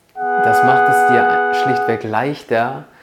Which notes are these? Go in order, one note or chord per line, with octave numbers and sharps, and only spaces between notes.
B3 G#4 F#5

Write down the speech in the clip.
Das macht es dir schlichtweg leichter,